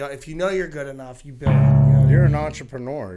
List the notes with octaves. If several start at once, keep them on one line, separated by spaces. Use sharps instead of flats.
C#2 A2 C#3